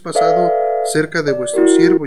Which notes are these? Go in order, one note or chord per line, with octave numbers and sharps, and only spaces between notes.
A4 B4 D5 E5 F5
D5
E4 F#4 G4 A#4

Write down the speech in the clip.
pasado cerca de vuestro siervo.